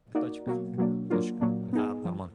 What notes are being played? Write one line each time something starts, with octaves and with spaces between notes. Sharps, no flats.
A#3 D#4 F#4 D5
B2 F#3 A#3
B2 F#3 A#3 D4
F#3 A#3 D4 F4
A#2 F#3 A#3 D4
B3 D#4 G#4
F3